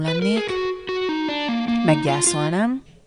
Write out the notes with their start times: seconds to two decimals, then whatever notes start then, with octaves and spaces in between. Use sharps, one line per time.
0.08 B4
0.22 A#4
0.36 G#4
0.50 F#4
0.89 F#4
1.09 D#4
1.28 D4
1.49 A#3
1.68 A#3
1.88 D#4
2.08 F4
2.27 F4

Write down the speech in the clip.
lennék, meggyászolnám,